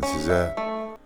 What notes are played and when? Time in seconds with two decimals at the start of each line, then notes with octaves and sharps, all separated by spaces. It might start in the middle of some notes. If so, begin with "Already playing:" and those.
0.03 C#4
0.30 E5
0.57 A3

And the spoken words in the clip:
size